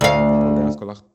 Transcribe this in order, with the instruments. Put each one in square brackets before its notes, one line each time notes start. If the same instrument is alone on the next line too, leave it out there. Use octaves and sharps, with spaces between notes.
[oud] D2 F5